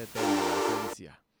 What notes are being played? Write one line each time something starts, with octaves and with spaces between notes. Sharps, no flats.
D4 F4 G4 A4 A#4